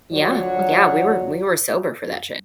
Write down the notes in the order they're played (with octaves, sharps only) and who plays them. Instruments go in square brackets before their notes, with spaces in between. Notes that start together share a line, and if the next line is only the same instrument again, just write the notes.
[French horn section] D2 F3 F#3 F#4 C#5 D5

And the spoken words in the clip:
Yeah. Yeah, we were we were sober for that shit.